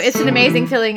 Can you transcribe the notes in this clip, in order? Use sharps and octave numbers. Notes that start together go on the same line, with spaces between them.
A3
C#3
F#3
G3
E3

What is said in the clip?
It's an amazing feeling.